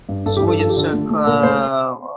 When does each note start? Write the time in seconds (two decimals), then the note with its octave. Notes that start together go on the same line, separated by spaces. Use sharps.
0.09 G2
0.26 G2 A4
0.37 G4
0.42 G2
0.48 A4
0.59 F3 A4
0.69 G4
0.77 D3 A4
0.93 A3
1.10 A3
1.26 A#2 A#4
1.43 A3 C5